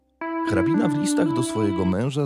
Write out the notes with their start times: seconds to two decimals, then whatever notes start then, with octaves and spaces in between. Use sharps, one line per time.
0.21 E4
0.47 E4
0.74 D4
1.26 E4